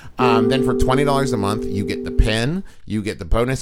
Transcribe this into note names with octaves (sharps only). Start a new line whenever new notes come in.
B3 G4 A4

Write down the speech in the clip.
Um, then for twenty dollars a month, you get the pin, you get the bonus